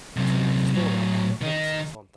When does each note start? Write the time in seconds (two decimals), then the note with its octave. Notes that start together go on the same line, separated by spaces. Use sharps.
0.16 F#2 C3
0.75 A2 F#3
1.41 D#3 D#4